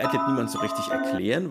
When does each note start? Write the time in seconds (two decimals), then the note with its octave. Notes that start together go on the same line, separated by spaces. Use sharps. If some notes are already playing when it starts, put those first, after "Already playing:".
0.04 C#4 E5 A5 B5 D#6 E6
0.56 E5 C6 D#6
0.90 C#4 E4 C5 E5